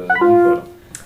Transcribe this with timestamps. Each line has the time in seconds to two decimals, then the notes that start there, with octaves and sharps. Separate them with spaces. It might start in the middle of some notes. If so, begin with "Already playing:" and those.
0.09 F#5
0.15 B5
0.21 F4